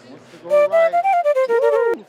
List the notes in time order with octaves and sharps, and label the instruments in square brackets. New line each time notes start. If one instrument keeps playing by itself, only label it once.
[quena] D5
E5
F5
G5
F5
D5
C5
A#4
A#4
A4
A#4